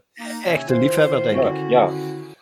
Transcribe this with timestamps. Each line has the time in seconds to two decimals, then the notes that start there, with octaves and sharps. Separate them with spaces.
0.19 A#3 D#4
0.48 C3 D#3 C#4 C#5 E5 G#5
0.68 D#3 E4 F4 C5
1.33 D3 D#3 C#4 E4 F#4